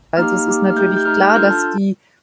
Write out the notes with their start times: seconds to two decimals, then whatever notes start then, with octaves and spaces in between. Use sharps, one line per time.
0.17 A#3 D#4 G4 F6
0.46 A#3 D#4 G4
0.70 F6
0.76 A3 D#4 G4 G6
0.97 G6
1.05 A3 D#4 G4 F6
1.30 F6
1.36 D4 F4 A4 G6
1.51 A5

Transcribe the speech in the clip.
Also es ist natürlich klar, dass die